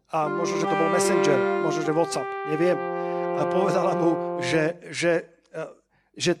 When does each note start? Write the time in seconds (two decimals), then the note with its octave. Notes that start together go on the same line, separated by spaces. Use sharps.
0.24 G3 F4
0.64 G4
1.03 F4
1.84 G4
2.63 F3